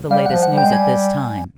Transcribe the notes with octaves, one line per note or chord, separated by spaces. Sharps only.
G3 F5
F#5
F3
F#5
G3
G5
G#3
G3 G#5